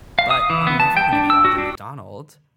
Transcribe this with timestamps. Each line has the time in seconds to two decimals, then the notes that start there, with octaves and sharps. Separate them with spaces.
0.19 F5
0.30 D#6
0.50 E3
0.67 B3
0.80 A5
0.97 G5
1.13 D4
1.30 E6
1.45 F#4
1.58 D4